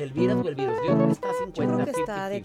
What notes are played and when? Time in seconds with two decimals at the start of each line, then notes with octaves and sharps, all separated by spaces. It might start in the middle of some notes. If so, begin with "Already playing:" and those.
0.17 B2 F#3 B3
0.59 G4
0.68 A4
0.78 B4
0.88 C#3 E3 A3 C#5
1.00 C#5
1.23 B4
1.59 B2 G3 B3
1.94 B4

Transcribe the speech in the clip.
¿Elviras o Elviros? Yo creo que está 50 Yo creo que está de 50-50.